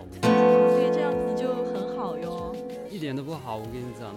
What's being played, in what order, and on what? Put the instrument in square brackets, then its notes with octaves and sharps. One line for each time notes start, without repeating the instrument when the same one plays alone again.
[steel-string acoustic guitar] F3 A3 B3 C#4